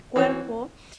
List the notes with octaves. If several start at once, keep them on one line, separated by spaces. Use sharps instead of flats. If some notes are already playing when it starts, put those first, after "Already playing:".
E3 C4 F#4 C#5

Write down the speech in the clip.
cuerpo.